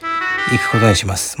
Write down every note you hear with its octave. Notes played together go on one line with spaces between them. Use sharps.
E4
F#4
G4
A4